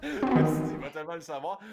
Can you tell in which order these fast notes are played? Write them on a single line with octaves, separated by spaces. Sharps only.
C4 F#4 B3 D#3